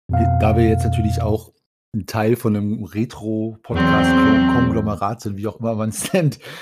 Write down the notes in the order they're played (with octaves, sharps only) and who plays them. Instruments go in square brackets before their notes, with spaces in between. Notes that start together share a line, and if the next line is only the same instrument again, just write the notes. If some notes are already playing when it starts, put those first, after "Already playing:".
[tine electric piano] F2 B2 F5
[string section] E2 F#3 C4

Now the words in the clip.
da wir jetzt natürlich auch ein Teil von einem Retro-Podcast-Konglomerat sind, wie auch immer man es nennt,